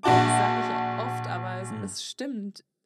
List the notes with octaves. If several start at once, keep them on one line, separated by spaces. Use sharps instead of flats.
A#1 D4 F#4 A5 D6